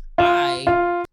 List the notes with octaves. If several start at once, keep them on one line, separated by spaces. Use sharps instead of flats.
F4
F4